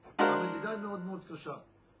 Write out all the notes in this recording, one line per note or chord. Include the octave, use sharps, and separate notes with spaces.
G#3 D4 F#4 A#4 C5 F5